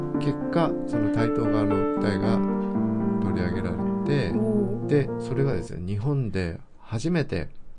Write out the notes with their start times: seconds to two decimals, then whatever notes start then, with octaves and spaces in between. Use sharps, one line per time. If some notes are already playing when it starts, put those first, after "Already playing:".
Already playing: D3 F3 C4
0.14 D3
0.41 C4
0.67 F3
0.93 D4
1.18 A4
1.45 D4
1.70 A4
1.97 G3
2.23 G3
2.48 A#3
2.75 A2
3.00 G3
3.27 A2
3.52 A#3
3.78 G3
4.05 F3
4.30 A#2
4.57 A#2
4.82 F3
5.08 A#3
5.35 F3